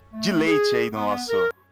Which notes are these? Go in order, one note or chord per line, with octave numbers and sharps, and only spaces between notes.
A3
G#4
B3
A#4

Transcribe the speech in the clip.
de leite aí do nosso